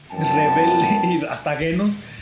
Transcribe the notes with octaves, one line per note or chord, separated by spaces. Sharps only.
C2 F#2 B3 E4 G5 A5